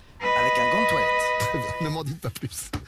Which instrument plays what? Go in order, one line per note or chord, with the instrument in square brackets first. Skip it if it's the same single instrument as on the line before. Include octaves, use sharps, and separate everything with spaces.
[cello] B4 D#5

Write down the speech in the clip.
Avec un gant de toilette. Très bien. Ne m'en dites pas plus.